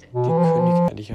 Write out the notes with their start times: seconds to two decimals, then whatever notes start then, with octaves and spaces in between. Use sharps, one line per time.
0.13 B2
0.29 E3
0.38 F3
0.45 E3
0.60 F3